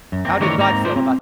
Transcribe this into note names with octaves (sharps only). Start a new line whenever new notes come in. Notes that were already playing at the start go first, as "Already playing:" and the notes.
F#2
A#3 C4
D#3 E3 A3 D4 A#4 C#5
G#2 A#3 C4 A#5
D4 F4 C5
C4